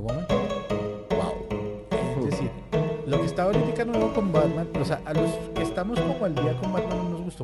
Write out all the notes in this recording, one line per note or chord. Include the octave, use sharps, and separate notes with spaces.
D#5
C#3 G#3 B3 C#5
C#5
G#2 D#5
F#3 A3
G#2
F#3 A3
F#2
D#3 A3
E2 C#5
D#3 A3 D#4
A2 D#4
C#4
C#4
E3 A3
F#2
E3 A3
A2 F#4
E3 B3 F#4
B2 F#4
D#4
A3
D#4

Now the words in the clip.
Woman. Wow. Es decir, lo que está ahorita nuevo con Batman, o sea, a los que estamos como al día con Batman nos gustó